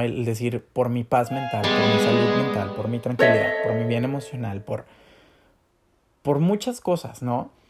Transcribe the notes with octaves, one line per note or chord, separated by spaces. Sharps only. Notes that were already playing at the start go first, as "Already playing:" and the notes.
F5 G#5
G3 G#3 B3
A4 C#5 D#5 E5